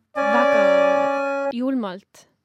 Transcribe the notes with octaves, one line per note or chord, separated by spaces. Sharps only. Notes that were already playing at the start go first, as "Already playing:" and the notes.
C#4 D5 G#5